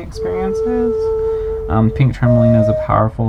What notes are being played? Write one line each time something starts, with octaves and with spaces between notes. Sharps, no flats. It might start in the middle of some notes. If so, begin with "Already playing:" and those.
A4
D#5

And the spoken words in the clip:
experiences. Um, pink tourmaline is a powerful